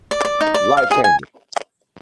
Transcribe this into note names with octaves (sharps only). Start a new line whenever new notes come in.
D5
D5
D#4
D5
F5
G#4
G#5